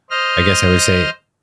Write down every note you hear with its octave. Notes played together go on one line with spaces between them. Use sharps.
C5 D#5 F6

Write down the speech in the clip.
I guess I would say,